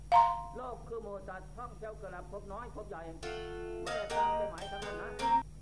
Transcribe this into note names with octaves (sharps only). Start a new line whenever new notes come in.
F5 A#5 C6
A3 F4 F#5 G5
D#5 F5 F#5
A#3 G4 D#5 F#5
G5 A5
G#3 B3
F#3 A#3 C4